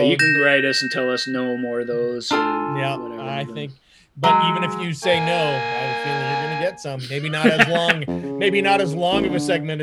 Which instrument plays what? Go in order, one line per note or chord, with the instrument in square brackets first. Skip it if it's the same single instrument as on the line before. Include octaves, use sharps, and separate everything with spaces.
[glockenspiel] G6 A#6 E7
[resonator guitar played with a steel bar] D4 F4 A4 G#5
F#3 G#3
[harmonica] A#3 G#5
[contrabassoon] F2
C#3
A1
D3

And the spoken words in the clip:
you can write us and tell us no more of those or Yeah, whatever. I but- think. But even if you say no, I have a feeling you're going to get some. Maybe not as long, maybe not as long of a segment